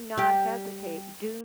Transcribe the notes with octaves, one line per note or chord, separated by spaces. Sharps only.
G3 G4